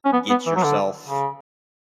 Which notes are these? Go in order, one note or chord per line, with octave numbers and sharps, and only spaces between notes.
C#4
B3
B3
E3
F#3
D3
C#3